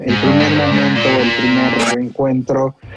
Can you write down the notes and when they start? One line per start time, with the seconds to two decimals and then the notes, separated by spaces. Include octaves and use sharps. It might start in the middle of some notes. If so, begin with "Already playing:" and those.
0.09 G#2
0.24 G2
0.40 G#2
0.56 G2
0.72 G#2
0.95 A#2
1.19 A#2